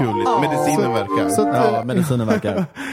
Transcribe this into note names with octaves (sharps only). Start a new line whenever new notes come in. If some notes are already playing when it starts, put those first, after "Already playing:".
G5
F4 A#4 A#5
A#5
F4 C5 A#5
G5
F4 A#4
D4 G4 A#4 C6
F5
D4
A#4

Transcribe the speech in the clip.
gulligt. Medicinen verkar. Så att, Ja, eh, medicinen verkar.